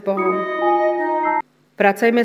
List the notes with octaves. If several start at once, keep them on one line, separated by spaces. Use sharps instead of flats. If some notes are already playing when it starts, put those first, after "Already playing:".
E4 F#4 D#6 C#7
D#5
F4 G#5
D#4
A5 E6 C7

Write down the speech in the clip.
Bohom. Vracajme